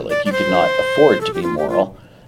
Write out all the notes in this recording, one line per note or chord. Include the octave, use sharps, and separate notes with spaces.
D5
D5
C5
A4
G4
F4
G4
F4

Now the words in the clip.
Like you could not afford to be moral.